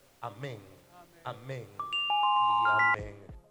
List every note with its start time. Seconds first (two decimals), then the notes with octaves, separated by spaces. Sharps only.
1.80 D6
1.93 F7
2.10 G#5
2.23 C6
2.36 C6
2.50 A#5
2.65 F6
2.79 B6